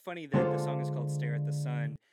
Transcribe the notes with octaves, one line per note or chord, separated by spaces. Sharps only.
D3 G#3 D4 F4 A4 C5